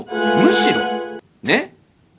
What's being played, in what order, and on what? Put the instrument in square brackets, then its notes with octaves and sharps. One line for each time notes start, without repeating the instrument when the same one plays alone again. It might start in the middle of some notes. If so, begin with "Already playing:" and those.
[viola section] G#3 A3 F4 B4 F#5 G#5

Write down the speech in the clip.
もうむしろ、ね、